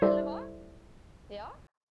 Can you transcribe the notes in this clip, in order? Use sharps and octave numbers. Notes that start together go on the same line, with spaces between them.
G3 E4 A4 C5 D5 E5